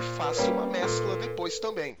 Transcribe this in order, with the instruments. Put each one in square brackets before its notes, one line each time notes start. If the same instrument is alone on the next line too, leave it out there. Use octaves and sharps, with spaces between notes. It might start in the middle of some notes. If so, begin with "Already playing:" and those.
Already playing: [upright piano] A#2 [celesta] C5
[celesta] B4
A#4
[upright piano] G3 A#3 C#4 [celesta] B4
[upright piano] A#2 [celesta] A4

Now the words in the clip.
faça uma mescla depois também.